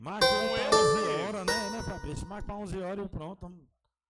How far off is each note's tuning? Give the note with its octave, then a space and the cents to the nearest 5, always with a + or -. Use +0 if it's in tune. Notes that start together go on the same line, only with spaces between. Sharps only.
C5 -20 G5 -20
A4 -20 D5 +0
B4 -5 A#5 +0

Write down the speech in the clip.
Marque para ele ou 11 sem ele. horas, né, né, Fabrício? Marque para 11 horas e pronto.